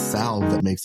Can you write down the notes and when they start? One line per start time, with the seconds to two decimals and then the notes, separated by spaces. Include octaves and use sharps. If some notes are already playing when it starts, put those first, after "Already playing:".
Already playing: C#3 G#3 B3 F#4
0.41 D#3 G#3 D#4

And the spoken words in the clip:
salve that makes